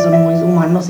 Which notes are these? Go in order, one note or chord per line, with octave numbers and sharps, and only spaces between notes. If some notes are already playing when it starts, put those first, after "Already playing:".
Already playing: D5 E5
E5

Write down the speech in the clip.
son muy humanos